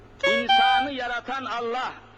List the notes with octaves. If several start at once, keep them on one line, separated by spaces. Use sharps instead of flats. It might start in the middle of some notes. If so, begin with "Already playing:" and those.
C#5
G5